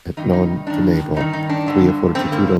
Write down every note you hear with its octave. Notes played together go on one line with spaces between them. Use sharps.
G2 D#3 D#4
D#4
G2 D#3 D4
G2 D#3 D#4
D#4
D4
G2 D3
G2 D3 C4
A#3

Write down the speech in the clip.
et non tenebo, quia fortitudo